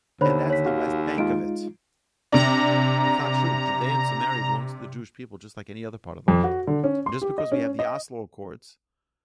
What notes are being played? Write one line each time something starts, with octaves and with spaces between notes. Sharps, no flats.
D#2 D3 C5 C#5 B5
C#5 B6
F#4 F5
G#3 D#4 F4 D7
C3 D4 A#5
F2
F#4
D3
C#4
C6
G4
D#5
C#4
D#5